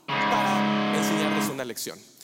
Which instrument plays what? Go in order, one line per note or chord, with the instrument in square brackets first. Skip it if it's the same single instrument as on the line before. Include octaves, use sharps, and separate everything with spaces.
[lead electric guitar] G#2 C#3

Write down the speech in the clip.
para enseñarles una lección.